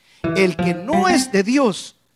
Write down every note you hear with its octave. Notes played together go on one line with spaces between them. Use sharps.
E3
F3
G3
C4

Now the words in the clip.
el que no es de Dios